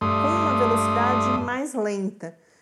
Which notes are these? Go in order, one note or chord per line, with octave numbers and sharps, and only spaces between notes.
G2 A3 C6 D#6